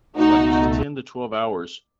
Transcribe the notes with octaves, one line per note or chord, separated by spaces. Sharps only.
C#2 B2 A3 D#4 F#4